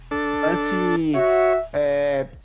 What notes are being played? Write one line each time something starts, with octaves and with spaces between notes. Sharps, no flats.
D4 A4
F#4 C#5 E5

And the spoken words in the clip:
Lance é,